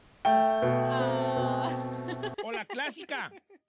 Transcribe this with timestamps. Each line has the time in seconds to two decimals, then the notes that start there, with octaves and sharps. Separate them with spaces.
0.25 A3 G5
0.62 B2
0.99 C4
1.37 B2